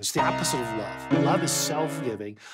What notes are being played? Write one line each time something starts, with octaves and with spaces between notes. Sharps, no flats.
C2 D#5 A#5
C#3 E3 D4